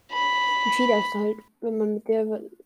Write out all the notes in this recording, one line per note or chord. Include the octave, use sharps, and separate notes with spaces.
B5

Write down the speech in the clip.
Die Feder ist halt, wenn man mit der.